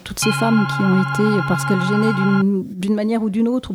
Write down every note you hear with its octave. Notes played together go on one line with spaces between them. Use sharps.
C#3 G#5 C6 F6